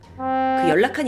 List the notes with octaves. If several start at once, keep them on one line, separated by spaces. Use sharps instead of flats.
C4